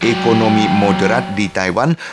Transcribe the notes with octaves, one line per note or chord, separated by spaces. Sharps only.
F#3 G4